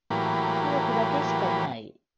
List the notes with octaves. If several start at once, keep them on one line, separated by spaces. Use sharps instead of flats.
A2 E3 F#3 A#3 G4 B5